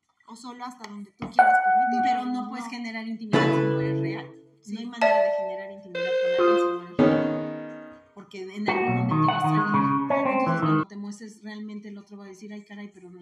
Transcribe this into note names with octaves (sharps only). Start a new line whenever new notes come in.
F#5
C#3 E4 A4 B4
D5 E5 A5
C5
F4 C6 D#6
D#3 B3 C#4 D#4 G#4
F#4
B1
D#3
F#5
D#3
G#3
C#3
C#4
C4
E3
D#3